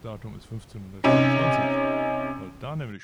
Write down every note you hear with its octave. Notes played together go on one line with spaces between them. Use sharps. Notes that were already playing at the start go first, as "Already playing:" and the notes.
C3 C#4 D#4